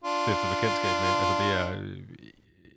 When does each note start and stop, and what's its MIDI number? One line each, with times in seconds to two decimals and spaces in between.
0.04 1.82 62
0.04 1.82 65